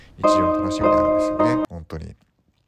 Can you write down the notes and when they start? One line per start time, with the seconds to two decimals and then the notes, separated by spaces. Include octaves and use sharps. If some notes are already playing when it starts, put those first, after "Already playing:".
0.23 D#4 C5 D#5
0.81 D#4 C5 D#5
1.39 D#4 C5 D#5